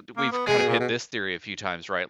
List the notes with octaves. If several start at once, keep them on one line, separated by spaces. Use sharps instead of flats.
A#3
B3
G#3 G#4
B2
A#2
B2